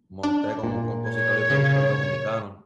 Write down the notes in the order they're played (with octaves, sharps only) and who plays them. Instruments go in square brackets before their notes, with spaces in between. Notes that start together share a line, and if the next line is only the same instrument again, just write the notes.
[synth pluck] D4
[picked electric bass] A#2
[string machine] C#5 [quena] G#6
[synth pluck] C#3